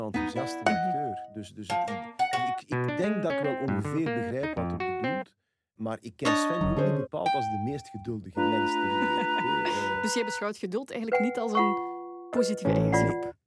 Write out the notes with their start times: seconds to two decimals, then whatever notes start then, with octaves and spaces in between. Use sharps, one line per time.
0.14 B3 D#4
0.36 E4 D5 F#5
0.66 D#5 F#5
1.70 F3
1.88 A#3
2.19 F#5
2.33 F#4
2.72 B2
2.88 D4
3.04 G#3
3.30 C#4
3.44 C4
3.68 G2
3.85 D3
4.06 A#3
4.43 D#4
4.57 F2
4.80 F#4
5.04 C4
6.25 D4 C#5 D#5 A5
6.61 F1 F#2 F#3
6.76 D3 C#4 G#4 C5
7.26 G5
8.37 A3 D4 F4 B4 A#5
11.12 B4 F#5 G5
11.55 F4 F#5 C#6
12.33 B4 D#5
12.65 A1 A2 C#4
12.92 F4 D5 F#5